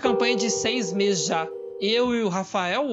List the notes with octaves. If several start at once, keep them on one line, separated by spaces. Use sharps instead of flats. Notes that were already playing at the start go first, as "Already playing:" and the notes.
G4 A#4 B4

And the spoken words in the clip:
campanha de seis meses já. Eu e o Rafael, o